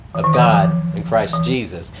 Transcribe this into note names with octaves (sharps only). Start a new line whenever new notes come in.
E3
D#3
E3
F3
E3
F3
E3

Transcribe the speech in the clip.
of God in Christ Jesus.